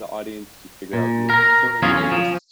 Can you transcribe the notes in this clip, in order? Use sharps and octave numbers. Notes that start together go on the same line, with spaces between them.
A#2
A#4 A#5
E2 F#3 C#4 F4 G#4
C#4
F3